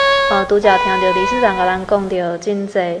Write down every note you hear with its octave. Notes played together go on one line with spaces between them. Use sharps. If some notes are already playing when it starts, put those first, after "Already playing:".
Already playing: C#5
B4